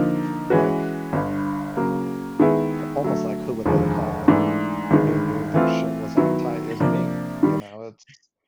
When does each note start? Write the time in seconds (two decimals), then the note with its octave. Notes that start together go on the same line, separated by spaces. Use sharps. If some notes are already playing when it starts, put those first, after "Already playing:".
Already playing: D3 F3 A#3 D#4
0.50 E3 G#3 C#4 F#4 B4
1.13 G1 G2 D3
1.77 C#3 F#3 A#3
2.39 D#3 G#3 B3 E4 G#4
3.03 D3 F#3 A3
3.66 F1 D#2 D3 F3 G#3
4.28 G#2 E3 A3 D4
4.91 G1 G2 D#3 G#3
5.54 E3 A3 C4 F4
6.17 D#3 F#3 B3 E4
6.80 C3 F3 A#3 D4
7.43 D#3 G3